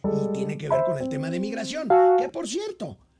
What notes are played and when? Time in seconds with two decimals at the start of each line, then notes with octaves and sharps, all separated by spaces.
0.04 G3 G#3 A4
0.70 C5 E5 B5
1.00 C4
1.90 F#4 F5 G#5 A5 E6